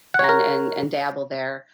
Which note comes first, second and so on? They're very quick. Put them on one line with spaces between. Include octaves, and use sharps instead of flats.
F#5 C#5 A#5 A#4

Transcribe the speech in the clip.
and and and dabble there.